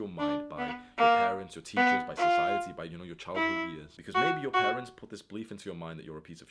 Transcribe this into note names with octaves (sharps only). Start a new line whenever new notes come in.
D4
B3
A#3
B3
F4
E4
F#4
F#4